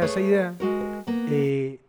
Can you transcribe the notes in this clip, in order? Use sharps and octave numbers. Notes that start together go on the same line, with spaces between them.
A3 G#4 B4 C#5
G#3 F#4 A#4
A#3 B3